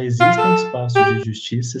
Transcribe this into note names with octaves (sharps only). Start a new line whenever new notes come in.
F4
A4
G4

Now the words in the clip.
existem espaços de justiça